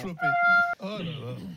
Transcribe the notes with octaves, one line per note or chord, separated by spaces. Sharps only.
F5